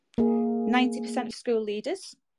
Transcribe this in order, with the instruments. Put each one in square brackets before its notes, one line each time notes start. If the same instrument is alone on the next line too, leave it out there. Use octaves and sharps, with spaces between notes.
[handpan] A#3 G#4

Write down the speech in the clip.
90% of school leaders